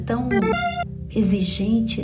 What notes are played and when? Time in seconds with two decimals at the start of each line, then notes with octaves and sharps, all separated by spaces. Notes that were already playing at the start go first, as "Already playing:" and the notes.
0.31 G4
0.42 A4
0.53 F5